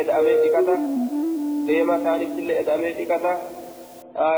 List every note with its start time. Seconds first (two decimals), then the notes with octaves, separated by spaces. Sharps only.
0.15 A#4
0.55 F#4
0.66 F#4
0.75 D4
0.86 C#4
0.96 B3
1.09 D4
1.23 E4
1.36 D4